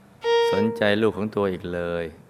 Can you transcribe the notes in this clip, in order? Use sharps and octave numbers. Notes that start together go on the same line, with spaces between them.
A#4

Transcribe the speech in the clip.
สนใจลูกของตัวอีกเลย